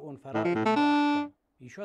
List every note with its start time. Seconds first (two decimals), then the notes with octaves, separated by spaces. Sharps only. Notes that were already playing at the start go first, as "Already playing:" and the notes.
0.34 A2
0.44 F3
0.55 A2
0.65 A3
0.76 D4